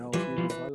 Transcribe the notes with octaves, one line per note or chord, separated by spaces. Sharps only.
E3 F3 G3
F3 G3
E3